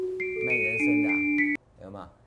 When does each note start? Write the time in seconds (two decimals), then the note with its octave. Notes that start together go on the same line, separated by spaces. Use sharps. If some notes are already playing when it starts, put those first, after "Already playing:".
Already playing: F#4
0.20 C7 D7
0.36 A4
0.41 D7
0.50 C#7 D#7
0.79 D4 C7 D7
1.09 C7 D7
1.24 D4
1.38 B6 C#7